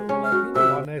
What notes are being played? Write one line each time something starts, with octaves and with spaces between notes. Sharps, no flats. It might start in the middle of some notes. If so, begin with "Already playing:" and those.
Already playing: G#3
C#4
F6
F#4
C3 E6